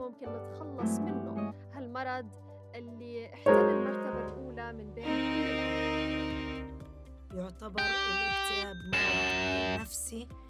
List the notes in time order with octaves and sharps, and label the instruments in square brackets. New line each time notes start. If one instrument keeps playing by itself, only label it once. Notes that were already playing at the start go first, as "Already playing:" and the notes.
[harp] A4 D5 F#5
E3 F#3 G#3 A3 C4
G4 F#5
G#3 C#5 D#5
[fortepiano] F#3 G#3 A#4 C5 C#5
[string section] C4 D#4 A#4
[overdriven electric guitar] G4 [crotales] G6
[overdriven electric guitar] F#2 [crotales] E7